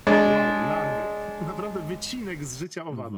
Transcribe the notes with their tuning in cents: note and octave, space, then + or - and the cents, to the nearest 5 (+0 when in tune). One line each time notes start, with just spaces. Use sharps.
G#3 +0 D4 -15 C#5 +0